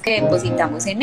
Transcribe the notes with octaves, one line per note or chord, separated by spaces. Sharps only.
C3 D#3 G#3 C4 D#4
A#2
A#2 F3 C4 D#4